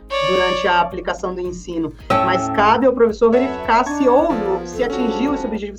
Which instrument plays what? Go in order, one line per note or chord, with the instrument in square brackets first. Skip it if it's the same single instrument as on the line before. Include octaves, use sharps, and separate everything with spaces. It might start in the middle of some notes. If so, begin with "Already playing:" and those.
[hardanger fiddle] C#5 D5
[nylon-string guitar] A2 G5 A5 [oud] C#4 [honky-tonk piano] E6
[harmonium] F#2 A4 B4 [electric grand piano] C#5 E5 F#5
[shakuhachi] D4 [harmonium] D#4 [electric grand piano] A5 C#6 G#6
[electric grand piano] F3 B3 [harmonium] A4 D5 [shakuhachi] F5
[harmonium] G2 D#3 [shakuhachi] A4
[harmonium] F3 G3 D4 [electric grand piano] C#4 F#4